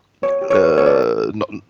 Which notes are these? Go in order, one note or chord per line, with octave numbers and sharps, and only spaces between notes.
B3 C#5
G4
C#5
G4
B3 C#5
D5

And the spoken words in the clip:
äh,